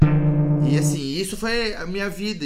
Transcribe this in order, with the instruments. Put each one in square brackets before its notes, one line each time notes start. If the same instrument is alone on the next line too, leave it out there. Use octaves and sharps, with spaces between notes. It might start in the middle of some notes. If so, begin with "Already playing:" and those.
[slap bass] D3 D#3 F3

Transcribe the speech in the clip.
E assim, isso foi a minha vida.